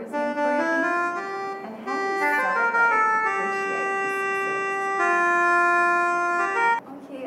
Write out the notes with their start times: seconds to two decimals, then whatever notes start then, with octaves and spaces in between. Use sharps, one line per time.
0.12 D4
0.36 D4
0.58 E4
0.82 F4
1.16 G4
1.86 G4
2.21 D4
2.32 D5
2.38 C5
2.55 A#4
2.73 A#4
2.91 A4
3.25 G4
4.99 F4
6.38 G4
6.55 A#4